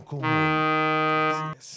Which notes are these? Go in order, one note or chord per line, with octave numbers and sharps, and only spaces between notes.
D#3